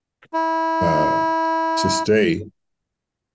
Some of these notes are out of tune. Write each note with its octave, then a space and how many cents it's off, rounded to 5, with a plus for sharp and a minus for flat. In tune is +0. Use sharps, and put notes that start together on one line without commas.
E4 -25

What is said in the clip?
uh to stay,